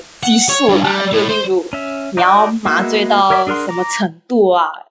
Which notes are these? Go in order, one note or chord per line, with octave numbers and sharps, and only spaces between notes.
F#5
C#5
G2
G3
A2
C5
C#4 E5
D#4 F#4 D5 G5
G#3 A#3 B3 F#4 E5
A#4 C#5 D5 E5 D6
D4 G#4 A#4 F#5 C6
A#5 D6